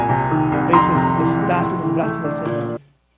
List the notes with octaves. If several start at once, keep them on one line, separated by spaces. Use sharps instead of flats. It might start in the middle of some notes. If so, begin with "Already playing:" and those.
Already playing: C2 A#2 G#5 A#5
C3
D#3
C2
F2 A#5 C6
C3
E3
G#3
A2
E3
A3
D4
A#2